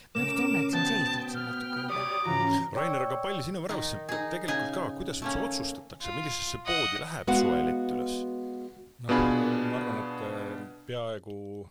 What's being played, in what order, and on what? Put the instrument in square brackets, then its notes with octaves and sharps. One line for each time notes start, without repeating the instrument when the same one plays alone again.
[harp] A#2 C#3 A3 [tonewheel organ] A#4 D6 [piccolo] E7
[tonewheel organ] B3 G5 [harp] F#4 C5 E5 [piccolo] A5
[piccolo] F6
[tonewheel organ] G4 C#5 D5 [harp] B5 [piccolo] D6 [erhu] D#6
[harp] G#2 C#3 E3 [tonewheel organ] F4 F#4 [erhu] A#5
[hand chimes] C#5 D5 G5 C#6 E6
[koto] D#3 D#4
D#4 G#4
C#3 D#4 G#4 G#5
A3 A#3 C#4
[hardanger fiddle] F4
D#5 F#5
[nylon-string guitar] G#3 B3 F#4 B4 F5 F#5
[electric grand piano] B2 B3 D4 F4 G#4 B5